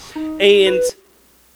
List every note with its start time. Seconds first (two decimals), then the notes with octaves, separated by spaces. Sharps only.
0.15 D#4
0.66 B4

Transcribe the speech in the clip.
and